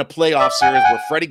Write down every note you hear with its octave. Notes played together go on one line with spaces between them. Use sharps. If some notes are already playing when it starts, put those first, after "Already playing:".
D5 E5
F#5 G#5
G5
F#5 G#5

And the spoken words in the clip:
a playoff series where Fredi